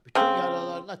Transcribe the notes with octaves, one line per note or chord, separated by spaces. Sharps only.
C#3 C4